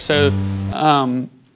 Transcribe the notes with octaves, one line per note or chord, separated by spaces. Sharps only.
G2